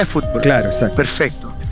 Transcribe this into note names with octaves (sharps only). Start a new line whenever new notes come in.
D#5
D#5
D#5
F#4